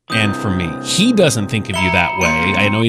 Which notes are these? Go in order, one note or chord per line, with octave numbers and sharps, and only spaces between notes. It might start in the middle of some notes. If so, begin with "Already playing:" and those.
C3 E3 D#6 G6
E5 A#5 B5 C#7 G7
A#2 A#3 C6 G6 C#7
G2 C3